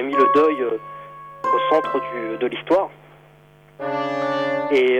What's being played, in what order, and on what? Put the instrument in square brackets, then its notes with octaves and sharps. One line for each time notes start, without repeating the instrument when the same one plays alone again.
[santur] C#5
C5
E5
[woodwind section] C#3 [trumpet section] D4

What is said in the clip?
mis le deuil euh, au centre de l'histoire. Et